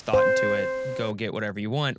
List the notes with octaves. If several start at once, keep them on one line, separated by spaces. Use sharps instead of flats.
C5